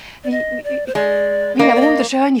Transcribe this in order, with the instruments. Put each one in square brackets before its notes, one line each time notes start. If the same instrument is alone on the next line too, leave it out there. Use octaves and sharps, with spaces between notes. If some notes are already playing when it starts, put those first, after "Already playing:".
[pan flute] D5
D#5
D5
C5
[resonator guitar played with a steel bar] G#3 [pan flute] D5
[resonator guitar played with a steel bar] A#3 [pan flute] D#5
[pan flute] D5
D#5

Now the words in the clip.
wie, wie, wie eine wunderschöne